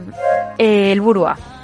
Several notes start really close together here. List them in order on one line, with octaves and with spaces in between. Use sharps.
F5 C5 C#5 D#5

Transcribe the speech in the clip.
eh, helburua.